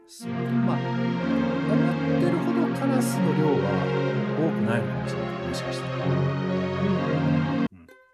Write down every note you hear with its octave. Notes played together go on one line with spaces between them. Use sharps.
C3 F3 A#3
A#4
F2 D#3 A#3 C#4 C5
C5
C3 F3 A#3 C#4
C#3 F#3 C#4 A#4
C5
C3 F3 G#3
C3 F3 C4 C#5
D#5
F#2 C#3 F#3 D#5
C#5
F#2 D#3 A#3 C#4 C5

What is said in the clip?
そう。でもまあ、思ってるほどカラスの量は多くないのかもしれない。もしかしたら。うん、うん、うん、うん。